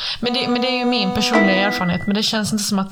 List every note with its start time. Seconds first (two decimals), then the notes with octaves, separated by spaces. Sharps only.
0.23 B3
1.34 D#3 E4 B6